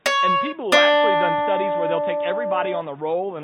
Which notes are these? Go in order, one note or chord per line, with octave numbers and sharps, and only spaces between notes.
C#5
D4